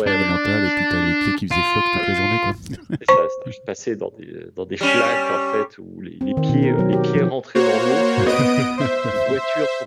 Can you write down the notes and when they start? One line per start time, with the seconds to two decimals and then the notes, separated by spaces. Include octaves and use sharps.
0.06 D4
1.51 F4
3.08 C5 C#6
4.81 G3 C#4
6.21 C4
6.37 D#3
6.49 B2
6.62 A#4
6.79 F#3
6.93 G4
7.15 F3
7.55 A#3 F#4 C5 C#5
8.26 B3 D#5 D#6 D7
8.78 C5 E5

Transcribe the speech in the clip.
monumentale et puis tu as les pieds qui faisaient floc toute la journée. quoi. Ça, ça. Je passais dans des, dans des flaques en fait où les, les pieds, les pieds rentraient dans l'eau, tu vois. les voitures sont